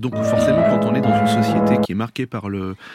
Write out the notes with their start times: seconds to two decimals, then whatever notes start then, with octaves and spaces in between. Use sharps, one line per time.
0.12 A2 D#5
0.23 D5
0.33 D#5
0.58 E3 G#3 E5
1.03 A2 F5
1.48 E3 G#3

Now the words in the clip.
Donc forcément, mmh. quand on est dans une société qui est marquée par le,